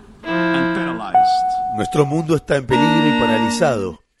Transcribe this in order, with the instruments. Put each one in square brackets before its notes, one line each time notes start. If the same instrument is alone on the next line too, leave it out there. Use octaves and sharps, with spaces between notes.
[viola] F3 E4
[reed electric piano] F#5
[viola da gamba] A#3 [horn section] D4 A#5